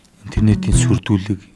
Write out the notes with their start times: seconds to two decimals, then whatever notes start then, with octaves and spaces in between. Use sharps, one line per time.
0.37 A3
0.52 F#3
0.72 B2 E3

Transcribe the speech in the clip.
интернетийн сүрдүүлэг